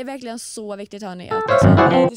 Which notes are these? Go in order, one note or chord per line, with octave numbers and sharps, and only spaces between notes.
A4
C5 C#5 E5 F5
G#1 F#2
E4 F#4 G#4 C5 D5 F#5
F3 C4